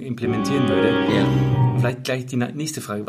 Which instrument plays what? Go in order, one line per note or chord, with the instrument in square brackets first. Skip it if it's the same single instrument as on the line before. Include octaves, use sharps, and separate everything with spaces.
[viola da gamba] G#2 C#4 G4 [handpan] G3 F#4
[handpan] A#4 C#5
[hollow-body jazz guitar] C2 D4 B5
B2 A#5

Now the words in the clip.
implementieren würde. Ja. Und vielleicht gleich die nächste Frage.